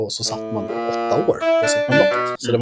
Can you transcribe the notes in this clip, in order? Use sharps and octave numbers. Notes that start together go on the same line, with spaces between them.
A2
A#2
E4
D4
D4
B2